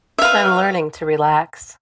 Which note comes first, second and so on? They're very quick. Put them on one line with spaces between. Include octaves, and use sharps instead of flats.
E5 F5 B4